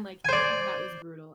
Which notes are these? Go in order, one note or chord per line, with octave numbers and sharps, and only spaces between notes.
C5 D5 G#5